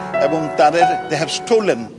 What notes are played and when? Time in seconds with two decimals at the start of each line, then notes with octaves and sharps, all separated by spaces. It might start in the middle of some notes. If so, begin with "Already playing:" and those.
Already playing: D2 F#3
0.14 E5
0.81 F#5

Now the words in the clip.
এবং তাদের দে হ্যাভ স্টোলেন